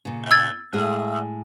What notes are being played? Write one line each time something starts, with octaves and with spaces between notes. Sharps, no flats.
A#2 C#3
E6 G#6 A6
A2 G#3 G#4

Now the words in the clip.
and uh,